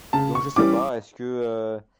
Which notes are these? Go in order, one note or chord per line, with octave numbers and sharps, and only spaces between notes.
C#3 A5
C#6
E3 G3 C#4 E4 D6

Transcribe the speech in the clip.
Donc je sais pas, est-ce que euh,